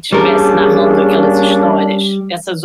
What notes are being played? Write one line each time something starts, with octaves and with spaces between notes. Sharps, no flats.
G3 A#3 C#4 D4 G#4 A#4